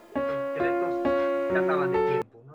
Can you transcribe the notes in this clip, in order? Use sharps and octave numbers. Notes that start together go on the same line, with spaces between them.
C#4
F4
C#4
F#3
A4